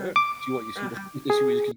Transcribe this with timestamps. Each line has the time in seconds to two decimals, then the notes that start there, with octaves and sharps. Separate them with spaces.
0.16 D6
1.30 G#4